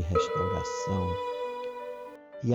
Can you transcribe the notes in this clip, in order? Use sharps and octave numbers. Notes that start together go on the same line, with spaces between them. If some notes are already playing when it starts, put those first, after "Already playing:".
A#4 B4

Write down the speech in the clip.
restauração e